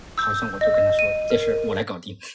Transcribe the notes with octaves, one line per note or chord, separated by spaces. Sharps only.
E6 G6
D#5
D#7
A#4